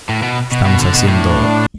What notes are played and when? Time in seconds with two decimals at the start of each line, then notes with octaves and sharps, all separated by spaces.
0.09 A2
0.22 B2
0.52 B2
0.65 B2
0.79 D3
0.93 B2
1.08 A2 D4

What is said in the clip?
estamos haciendo